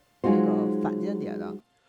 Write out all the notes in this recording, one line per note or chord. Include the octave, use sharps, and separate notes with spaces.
F#3 G#3 D#4 F4 F#4 C5